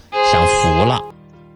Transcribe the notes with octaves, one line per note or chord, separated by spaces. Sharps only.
G#4 C5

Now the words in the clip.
享福了，